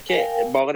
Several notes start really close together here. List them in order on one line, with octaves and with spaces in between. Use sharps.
G#5 A#4 F5 G5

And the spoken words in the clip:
er ikke bare